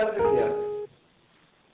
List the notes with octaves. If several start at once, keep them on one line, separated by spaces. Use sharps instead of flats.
A#4
G#4